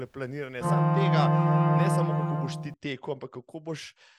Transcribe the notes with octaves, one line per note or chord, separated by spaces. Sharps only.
D#3 F3